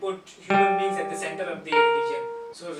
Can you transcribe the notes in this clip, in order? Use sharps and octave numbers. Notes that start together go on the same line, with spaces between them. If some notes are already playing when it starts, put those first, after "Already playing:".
G3
A#4